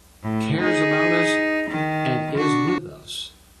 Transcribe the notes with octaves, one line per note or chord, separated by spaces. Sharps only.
A2
D#4 G#4
D#3
D4 F#4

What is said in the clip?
cares about us and is with us